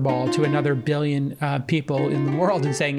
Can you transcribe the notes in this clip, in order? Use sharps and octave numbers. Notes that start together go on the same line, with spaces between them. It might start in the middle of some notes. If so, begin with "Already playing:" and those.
C#4 D#4
D#4 F4
D#4 F4
D#4 F4
D#4 F4
G4
E4 F#4
F#4 G#4
G4 A4